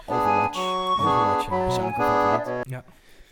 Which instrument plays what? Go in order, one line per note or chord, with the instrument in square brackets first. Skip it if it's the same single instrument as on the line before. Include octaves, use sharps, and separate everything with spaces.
[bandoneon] B3 D4 G#4
[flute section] G#5
[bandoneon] F#3 [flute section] C#6
[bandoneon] B3 D4 G#4
[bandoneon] F#3 [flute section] B5
[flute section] A5
B5
G#5
[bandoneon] B3 D4 G#4
[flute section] F#5
E5
D5
[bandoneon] B2 [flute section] C#5